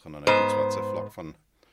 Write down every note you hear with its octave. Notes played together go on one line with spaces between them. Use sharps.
G#2 B3 C5